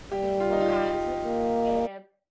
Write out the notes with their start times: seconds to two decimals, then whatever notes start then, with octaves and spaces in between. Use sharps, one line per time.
0.12 G3 G4
0.40 F4
0.52 D#4
0.60 F4
0.68 G4
1.25 A#3